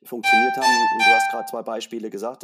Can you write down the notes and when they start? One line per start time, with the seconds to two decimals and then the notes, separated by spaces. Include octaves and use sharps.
0.24 G5
0.62 A5
0.99 G5